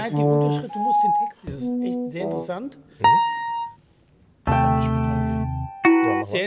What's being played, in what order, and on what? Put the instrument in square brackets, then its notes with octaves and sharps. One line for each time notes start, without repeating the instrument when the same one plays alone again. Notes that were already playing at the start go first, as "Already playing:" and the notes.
[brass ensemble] D3
G#5
B3
E2
[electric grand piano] A#5
[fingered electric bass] D#2 C3 [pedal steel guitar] A3 [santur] G5 A5
[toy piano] E4 A#5 [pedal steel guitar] F#4 B4